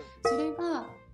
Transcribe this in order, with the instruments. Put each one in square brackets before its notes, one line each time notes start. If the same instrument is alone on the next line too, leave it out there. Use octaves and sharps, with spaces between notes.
[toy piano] A#4 F5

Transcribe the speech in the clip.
それが